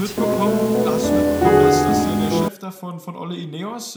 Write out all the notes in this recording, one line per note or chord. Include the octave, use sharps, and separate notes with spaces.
B2 G#3
A3
B2
B3
E2 D4
F#4
D3 G#4
G#2
E3